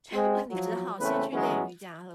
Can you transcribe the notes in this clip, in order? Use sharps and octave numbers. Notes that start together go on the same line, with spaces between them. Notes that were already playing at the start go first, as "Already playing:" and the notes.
G#3 C4
F3 F#3
E2 C#3 A3 C4 C#4 B4
E3 F#3 G#3 B3 C#4